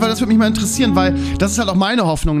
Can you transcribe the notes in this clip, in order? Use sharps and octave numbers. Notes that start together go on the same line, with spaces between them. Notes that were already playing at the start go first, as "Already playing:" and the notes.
Already playing: F#2 C#3 F#3
A3
E2 C#3 C#4